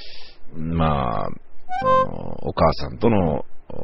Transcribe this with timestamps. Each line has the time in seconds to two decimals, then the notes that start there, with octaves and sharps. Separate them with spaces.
1.71 F#5
1.77 G5
1.83 C5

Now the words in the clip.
まあ、あの、お母さんとの